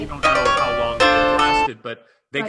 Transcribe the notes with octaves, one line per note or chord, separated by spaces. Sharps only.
C#4 E4 G4 D#5
D5
C#5
D5
D4 F4 A4 C5
A4